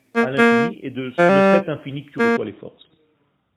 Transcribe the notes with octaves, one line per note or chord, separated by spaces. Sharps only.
A#3
A#3
F3
G3
A#3